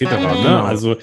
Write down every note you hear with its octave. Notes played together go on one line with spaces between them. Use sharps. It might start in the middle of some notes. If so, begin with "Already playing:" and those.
F#3
B3
C#4
D#3
B3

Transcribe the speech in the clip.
Ne? Genau. Also